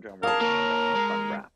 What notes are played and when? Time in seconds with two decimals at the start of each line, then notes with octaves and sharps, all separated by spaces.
0.23 D4 G#4 A#4 F5 A5
0.41 A#3 C#5 A#5
0.95 G#3